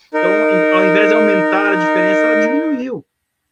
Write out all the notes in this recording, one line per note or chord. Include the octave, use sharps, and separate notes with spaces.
D#4 A#4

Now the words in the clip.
Então, ao invés de aumentar a diferença, ela diminuiu